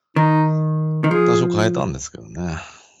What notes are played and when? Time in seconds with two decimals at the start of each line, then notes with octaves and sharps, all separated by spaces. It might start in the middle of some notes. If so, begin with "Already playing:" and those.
0.16 D#3 D#4
1.04 D#3
1.11 F3 G#4